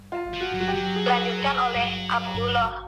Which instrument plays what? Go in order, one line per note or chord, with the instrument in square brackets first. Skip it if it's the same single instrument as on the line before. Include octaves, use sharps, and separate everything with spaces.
[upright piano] F4
[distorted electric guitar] F3
[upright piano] F#4
[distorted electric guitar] F#3
[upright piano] F#4
G4
[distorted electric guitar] F#3
[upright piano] G#4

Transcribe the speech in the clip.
dilanjutkan oleh Abdullah